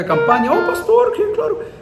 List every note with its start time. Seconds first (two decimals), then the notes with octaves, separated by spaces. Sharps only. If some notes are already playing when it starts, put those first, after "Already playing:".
0.11 A#4
0.31 A5
0.52 F4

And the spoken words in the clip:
de campaña. Oh, pastor, claro.